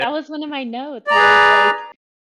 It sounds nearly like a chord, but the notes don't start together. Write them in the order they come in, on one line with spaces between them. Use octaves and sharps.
D5 A#5 G#4 B4